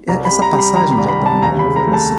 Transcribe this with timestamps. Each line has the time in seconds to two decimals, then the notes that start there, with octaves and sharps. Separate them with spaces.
0.08 C2 A#5
0.25 B5
0.31 C3
0.42 A#5
0.53 G3
0.59 B5
0.75 D#3 A#5
0.92 B5
0.97 C2
1.08 B5
1.20 C3
1.26 A5
1.42 D#2 A#5
1.59 B5
1.65 C#3
1.76 A#5
1.87 A3
1.93 A5